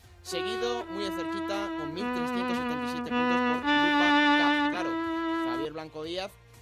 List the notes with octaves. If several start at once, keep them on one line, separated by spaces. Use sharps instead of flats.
F#4
E4
B3
B3
D4
E4